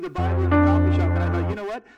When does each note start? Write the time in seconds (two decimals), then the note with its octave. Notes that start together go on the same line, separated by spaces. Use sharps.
0.18 F2
0.51 D4